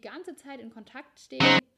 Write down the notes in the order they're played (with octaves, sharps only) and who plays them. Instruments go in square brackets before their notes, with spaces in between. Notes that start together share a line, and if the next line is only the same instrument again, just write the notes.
[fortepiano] C#3 D#4 C5 [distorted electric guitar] F#3